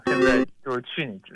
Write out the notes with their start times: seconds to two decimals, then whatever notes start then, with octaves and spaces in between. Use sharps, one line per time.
0.07 C4 F#4
0.22 G4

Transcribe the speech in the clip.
现在就是去年，